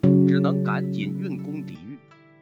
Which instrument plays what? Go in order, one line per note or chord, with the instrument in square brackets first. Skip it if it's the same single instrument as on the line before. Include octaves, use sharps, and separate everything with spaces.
[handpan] C#3 F#3